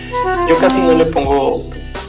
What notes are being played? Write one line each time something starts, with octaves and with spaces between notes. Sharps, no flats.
B4
F#4
F4
B4
C4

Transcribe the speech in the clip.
Yo casi no le pongo, pues,